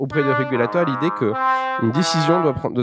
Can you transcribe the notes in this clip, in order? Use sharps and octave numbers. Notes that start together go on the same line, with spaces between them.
D4
G#2
C4
E3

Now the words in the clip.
auprès de régulateurs l'idée qu'une décision doit prendre,